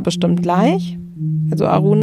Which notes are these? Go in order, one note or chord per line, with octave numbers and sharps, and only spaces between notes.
F3
D#3
D#3